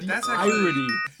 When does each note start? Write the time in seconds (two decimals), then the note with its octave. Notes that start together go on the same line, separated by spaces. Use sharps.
0.23 D#6
0.48 F#6 D7 E7
0.89 A#6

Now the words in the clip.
the That's actually. irony.